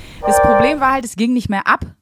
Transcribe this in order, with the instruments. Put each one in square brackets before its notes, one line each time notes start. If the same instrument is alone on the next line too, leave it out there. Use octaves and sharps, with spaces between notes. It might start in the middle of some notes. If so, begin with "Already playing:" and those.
[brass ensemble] A#4 C5 D5 G5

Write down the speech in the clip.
Das Problem war halt, es ging nicht mehr ab.